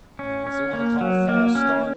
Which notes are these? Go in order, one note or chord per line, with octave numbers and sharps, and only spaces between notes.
C#4
C#4
A#3
F#3
A#3
C#4